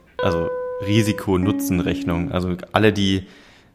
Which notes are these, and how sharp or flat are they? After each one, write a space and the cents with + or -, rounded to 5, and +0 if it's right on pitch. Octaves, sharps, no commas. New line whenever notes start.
B4 +25
C#4 +10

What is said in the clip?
also Risiko-Nutzen-Rechnung. Also alle, die